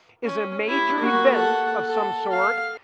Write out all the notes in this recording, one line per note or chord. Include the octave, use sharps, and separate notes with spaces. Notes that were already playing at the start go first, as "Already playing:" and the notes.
C#4
E4 G4
A#3 F#4
A4 F#5
A4
F5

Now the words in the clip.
is a major event of some sort,